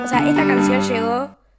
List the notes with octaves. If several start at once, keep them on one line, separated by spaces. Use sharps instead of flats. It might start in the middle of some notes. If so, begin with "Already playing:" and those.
Already playing: B3
D3
G3
G2